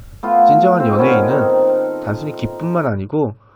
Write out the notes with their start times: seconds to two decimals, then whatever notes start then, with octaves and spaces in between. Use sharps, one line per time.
0.23 A3 B3 F4
0.80 C4
0.99 D#3 B3 C#4
1.28 C4 D#4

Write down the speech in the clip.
진정한 연예인은 단순히 기쁨만 아니고